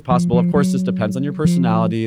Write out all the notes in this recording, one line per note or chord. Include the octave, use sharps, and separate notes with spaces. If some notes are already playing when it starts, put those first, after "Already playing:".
F3
F3
F#3
F3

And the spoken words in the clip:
possible. Of course this depends on your personality.